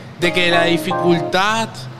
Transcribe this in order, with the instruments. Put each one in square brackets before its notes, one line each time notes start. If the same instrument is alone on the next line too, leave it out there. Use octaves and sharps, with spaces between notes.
[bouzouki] C#4 G#4 D#5 [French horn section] D#4
[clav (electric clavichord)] F#4
[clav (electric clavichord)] D4 C5 G5 [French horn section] D#4 F4